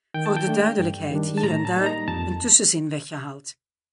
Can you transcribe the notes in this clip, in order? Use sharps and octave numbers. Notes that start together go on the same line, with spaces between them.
D#3 G5
A5
G5
A3 D4
G2
D#3 G3 D4
A5
A2 A#5
A5
G3 A#3 D#4
A#5
F2 A5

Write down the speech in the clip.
voor de duidelijkheid hier en daar een tussenzin weggehaald.